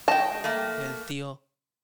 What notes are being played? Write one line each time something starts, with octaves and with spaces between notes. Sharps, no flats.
D#5 G5 A5
A3 A#3